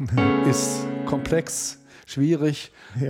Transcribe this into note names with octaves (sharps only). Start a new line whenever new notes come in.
C#3 A3 B3 C#4